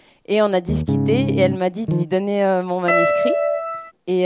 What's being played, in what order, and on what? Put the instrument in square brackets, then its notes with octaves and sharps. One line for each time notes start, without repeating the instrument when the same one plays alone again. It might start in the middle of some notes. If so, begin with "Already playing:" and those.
[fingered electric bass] D#2
G#2 C#3
D#3 F3
[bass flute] D5 [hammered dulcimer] E5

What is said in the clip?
Et on a discuté et elle m'a dit de lui donner mon manuscrit. Et